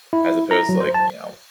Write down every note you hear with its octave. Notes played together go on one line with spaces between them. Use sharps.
E4
A#5
F#3
C5
A5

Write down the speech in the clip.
as opposed to like you know,